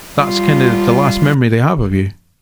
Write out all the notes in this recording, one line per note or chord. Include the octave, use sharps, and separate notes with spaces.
G3 F4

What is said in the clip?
that's kind of the last memory they have of you.